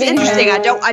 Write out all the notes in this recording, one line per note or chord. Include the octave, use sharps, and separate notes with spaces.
G#3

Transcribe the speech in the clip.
interesting. Her... I don't. I